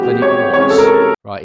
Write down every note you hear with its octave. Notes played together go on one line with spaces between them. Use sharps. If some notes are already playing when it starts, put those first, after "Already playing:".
Already playing: C3 E3 G#3 B3 F#4 G4
C#5
C3 E3 G#3 C#4 C#5
A4
A#4